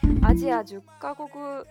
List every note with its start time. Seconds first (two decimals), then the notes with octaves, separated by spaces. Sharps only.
0.03 D4
0.10 A#3
0.16 C4
0.23 F3
0.29 E4